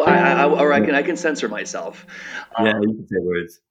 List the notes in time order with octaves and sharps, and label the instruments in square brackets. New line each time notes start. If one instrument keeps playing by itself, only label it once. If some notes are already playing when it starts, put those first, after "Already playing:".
[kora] F3 G3